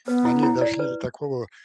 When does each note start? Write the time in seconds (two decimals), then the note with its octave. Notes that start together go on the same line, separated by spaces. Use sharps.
0.07 B3 B4
0.25 E4
0.43 E4
0.61 D5
0.79 B4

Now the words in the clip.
они дошли до такого